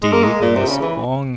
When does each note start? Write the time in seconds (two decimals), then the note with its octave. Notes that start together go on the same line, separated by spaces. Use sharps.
0.03 G#3
0.13 A#3
0.23 G#3
0.42 A#2
0.55 C3
0.68 C#3
0.81 E3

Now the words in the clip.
D in this long